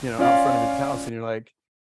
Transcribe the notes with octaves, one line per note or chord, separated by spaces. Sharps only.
C#4 F4 D5 F5